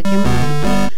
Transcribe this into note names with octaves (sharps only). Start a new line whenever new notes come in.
G3
C#2 B2 B3
D3
G1 G3 B3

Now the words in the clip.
chem în ajutor,